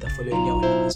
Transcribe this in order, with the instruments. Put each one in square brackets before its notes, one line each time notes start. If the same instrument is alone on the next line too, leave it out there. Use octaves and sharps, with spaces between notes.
[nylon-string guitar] C#3 [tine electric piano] A6
[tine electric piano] F#3 D#4 F4 [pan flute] A#5
[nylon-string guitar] B2 E4 C5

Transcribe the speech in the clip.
the following year when I was